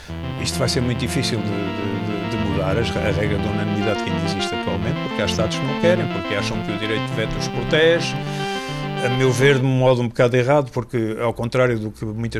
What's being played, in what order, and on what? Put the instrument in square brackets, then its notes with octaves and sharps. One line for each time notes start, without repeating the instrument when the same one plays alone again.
[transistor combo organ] E2
C3
E2
F3
E2
C3
E2
F3
A2
F3
E4
A#3
A2
F3
E4
A#3
E2
D3
E2
G3
E2
D3
E2
G3
E3
G3
F4
A#3
E3
G3
F4
A#3
F2
E3
C4
A3
F2
E3
C4
A3
A2
F3
E4
C4
A2
F3
E4
C4
C3
E3
C3
G3
C3
E3
C3
G3
D3
G3
G4
C4
D3
G3
G4
C4
D3
A3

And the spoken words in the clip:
Isto vai ser muito difícil de, de, de mudar a regra da unanimidade que ainda existe atualmente, porque há Estados que não querem, porque acham que o direito de veto os protege, a meu ver, de um modo um bocado errado, porque, ao contrário do que muita